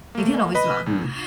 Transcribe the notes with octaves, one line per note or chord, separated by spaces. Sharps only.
A3 A#3
B4 D#5 B5
E2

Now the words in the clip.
你听懂我意思吗？嗯，